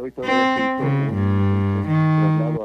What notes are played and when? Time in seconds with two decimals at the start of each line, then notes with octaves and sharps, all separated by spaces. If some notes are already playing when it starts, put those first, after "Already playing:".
0.24 C4
0.80 C#3
1.13 G2
1.88 D#3